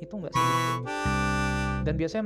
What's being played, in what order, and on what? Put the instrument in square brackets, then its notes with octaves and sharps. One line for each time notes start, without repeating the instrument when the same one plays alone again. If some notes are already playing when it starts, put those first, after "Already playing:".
[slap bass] B2 [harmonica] E3 B5 C#6
[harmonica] D4 G4
[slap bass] C2